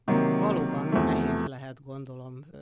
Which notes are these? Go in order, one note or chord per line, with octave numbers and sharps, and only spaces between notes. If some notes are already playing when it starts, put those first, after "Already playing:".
C3 D#3 F#3 A#3
E2 C3 F3 A3